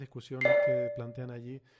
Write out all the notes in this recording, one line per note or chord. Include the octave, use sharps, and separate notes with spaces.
D5 C7